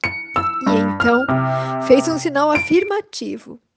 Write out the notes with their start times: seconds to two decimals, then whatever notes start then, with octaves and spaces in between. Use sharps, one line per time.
0.04 C#7
0.36 E6
0.67 G2
1.00 F6
1.29 C3
2.55 D7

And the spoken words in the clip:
E então fez um sinal afirmativo